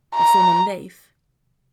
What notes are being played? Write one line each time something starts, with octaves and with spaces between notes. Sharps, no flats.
A#5